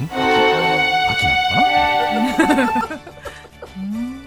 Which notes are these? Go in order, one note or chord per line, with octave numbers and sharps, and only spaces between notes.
C4 D#4 F#4 A4 F#5
D4 G4
A5